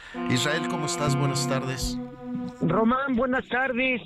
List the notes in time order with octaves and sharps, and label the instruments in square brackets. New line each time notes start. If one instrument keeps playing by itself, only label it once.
[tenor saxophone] F3 [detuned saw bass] B3
[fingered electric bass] C#3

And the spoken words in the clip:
Israel, ¿cómo estás? Buenas tardes. Román, buenas tardes.